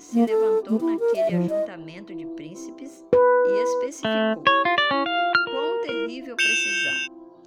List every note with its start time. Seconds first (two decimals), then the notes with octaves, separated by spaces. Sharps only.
0.13 A#3
0.29 A4
0.69 A3
0.81 E4
1.00 A#4
1.16 E5
1.31 F3
1.49 D#5
3.13 B4
4.05 A3
4.47 C#5
4.65 F4
4.78 D5
4.91 C#4
5.06 F5
5.35 F6
5.47 A#4
5.89 A#4
6.39 G6 C#7 E7 F7 G7